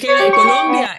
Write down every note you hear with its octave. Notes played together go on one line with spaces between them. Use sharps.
C#5
G4
C#6
G5
B3